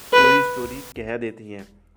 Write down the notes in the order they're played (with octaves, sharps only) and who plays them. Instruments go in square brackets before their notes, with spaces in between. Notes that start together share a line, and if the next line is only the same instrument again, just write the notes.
[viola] B4